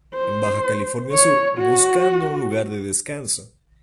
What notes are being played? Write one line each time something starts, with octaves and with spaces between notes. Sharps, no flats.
C5
C#5
F#4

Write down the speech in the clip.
en Baja California Sur, buscando un lugar de descanso,